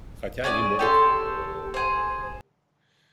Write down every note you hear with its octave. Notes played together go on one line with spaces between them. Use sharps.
C#4 G#4 A#4 D5
G4 A4 C6
G#4 C5